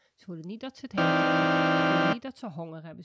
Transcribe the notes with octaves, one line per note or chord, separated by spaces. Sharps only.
E3 C4 D#4 D5 G5 F6